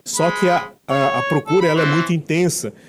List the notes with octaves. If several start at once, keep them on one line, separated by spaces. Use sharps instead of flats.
G#3 B5
C#5
A4
B5
E3 C4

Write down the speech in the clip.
só que a, a, a procura ela é muito intensa.